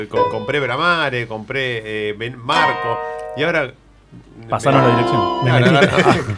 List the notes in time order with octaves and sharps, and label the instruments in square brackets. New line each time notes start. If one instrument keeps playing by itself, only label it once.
[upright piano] B4
[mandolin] A#4 C5 D#5 F#5
[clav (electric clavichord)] C2 [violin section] F4 [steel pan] E5 [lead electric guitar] B5